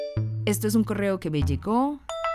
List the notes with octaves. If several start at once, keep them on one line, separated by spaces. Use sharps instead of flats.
A2
F2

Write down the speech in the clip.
Esto es un correo que me llegó,